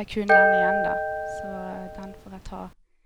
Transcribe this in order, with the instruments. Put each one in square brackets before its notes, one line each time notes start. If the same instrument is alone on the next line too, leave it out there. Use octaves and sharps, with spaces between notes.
[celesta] A4 D#5 G5 G6